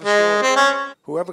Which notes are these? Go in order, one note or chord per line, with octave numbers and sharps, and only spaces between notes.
G#3
C4
C#4